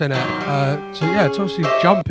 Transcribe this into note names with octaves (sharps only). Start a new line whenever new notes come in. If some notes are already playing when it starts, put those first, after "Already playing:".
G#2 B2 D#3 F#3
G3
C#4 G#4
G4 A4 C5 C#5 D#5 E5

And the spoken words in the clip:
in it uh, to yeah to obviously jump